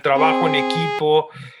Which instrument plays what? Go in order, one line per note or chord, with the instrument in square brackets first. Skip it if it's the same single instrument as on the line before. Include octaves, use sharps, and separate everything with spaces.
[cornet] C4 [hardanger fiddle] G#4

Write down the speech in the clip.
trabajo en equipo,